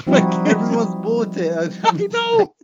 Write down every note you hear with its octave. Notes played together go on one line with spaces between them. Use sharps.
F3 G3 C4 D#4 E4 F#4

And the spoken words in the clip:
like, Everyone's bought it. I, I know.